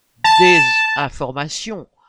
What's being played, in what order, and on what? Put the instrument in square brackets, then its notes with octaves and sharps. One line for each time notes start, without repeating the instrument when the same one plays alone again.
[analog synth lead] A5